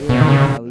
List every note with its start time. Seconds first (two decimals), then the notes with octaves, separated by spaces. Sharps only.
0.09 B2
0.21 D#3
0.28 C#3